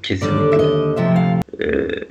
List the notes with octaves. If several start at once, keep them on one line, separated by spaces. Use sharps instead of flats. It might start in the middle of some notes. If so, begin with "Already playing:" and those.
D#2 D3 G3 D5
E5
D#5
D2 C3 F3 E5
F5